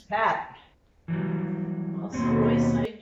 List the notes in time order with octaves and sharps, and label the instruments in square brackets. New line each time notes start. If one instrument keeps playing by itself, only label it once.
[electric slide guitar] E3 F#3 G3
[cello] D#2 B2 [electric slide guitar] C4 C#4 C5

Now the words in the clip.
Pat. Well, so Royce, I